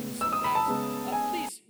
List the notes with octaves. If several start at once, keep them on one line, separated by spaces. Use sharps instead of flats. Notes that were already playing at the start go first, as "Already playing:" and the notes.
Already playing: A2 G#3 B3
E6
D#6
B5
A5
C#3 G#3 B3
G#5